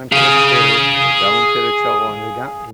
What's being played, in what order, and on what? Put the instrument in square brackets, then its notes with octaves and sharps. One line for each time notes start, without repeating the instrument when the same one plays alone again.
[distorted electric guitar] G#4 F5